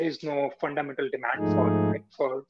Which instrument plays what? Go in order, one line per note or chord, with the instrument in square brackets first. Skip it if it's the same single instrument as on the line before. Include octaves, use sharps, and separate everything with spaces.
[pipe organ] G#2 F3 A3 D#4 G#4